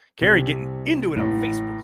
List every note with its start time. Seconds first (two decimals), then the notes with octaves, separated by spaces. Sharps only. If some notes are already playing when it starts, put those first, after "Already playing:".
0.21 C2 C3 G3
1.16 A1 A2 E3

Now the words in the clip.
Carrie getting into it on Facebook.